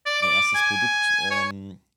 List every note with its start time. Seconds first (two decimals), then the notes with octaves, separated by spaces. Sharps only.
0.06 D5
0.22 D6
0.55 G#5
1.30 C#5